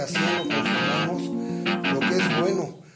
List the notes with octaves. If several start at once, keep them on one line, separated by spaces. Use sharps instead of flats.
F3
G2
G#2 F4
D4
A2
G2 A#3
G#2
F3
F4
C#4
A#3
F3
G2 F4
F#2 C#4
G2 A#3
G2 F3
A2
F4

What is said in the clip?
haciendo con sus manos lo que es bueno,